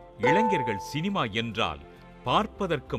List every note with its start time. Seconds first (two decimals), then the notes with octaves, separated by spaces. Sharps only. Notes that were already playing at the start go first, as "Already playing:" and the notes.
0.23 B4 A5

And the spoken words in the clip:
இளைஞர்கள் சினிமா என்றால் பார்ப்பதற்கு